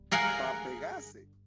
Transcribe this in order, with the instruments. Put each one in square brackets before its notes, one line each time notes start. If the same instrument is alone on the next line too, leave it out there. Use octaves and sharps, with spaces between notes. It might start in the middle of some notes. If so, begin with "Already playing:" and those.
[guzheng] G#4 A#4 F5 F#5 G#5